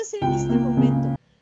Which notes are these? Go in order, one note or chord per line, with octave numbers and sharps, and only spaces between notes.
C#2 G5
A#3
C#3